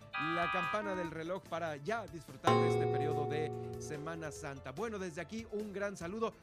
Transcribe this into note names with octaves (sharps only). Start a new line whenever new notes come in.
G5 G#5 B5 D6 D#6 F6
D#4
A#2 C4 F#4 G#4 B4